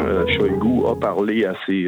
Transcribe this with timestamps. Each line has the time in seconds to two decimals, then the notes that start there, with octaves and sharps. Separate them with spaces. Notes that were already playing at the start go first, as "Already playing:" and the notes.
Already playing: E1 E2 C3
0.17 B4
0.28 F1 F2 C#3 F3 G#3 A#4
0.48 G4
0.52 G#4
0.78 G#4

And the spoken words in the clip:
Euh, Shoigu a parlé à ses